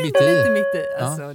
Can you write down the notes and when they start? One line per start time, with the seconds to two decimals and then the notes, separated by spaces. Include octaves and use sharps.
0.15 C#5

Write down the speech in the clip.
ändå lite mitt i. Alltså,